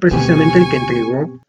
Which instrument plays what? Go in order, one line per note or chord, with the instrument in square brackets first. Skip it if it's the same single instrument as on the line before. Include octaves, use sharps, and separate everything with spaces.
[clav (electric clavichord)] D2 [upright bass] B2 [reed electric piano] B3 C4 G4 [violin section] G#5 C#6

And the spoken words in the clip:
precisamente el que entregó